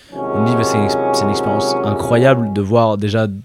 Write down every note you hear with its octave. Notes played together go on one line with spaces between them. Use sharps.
C3 D#3 F3 F#3 G#3 C#4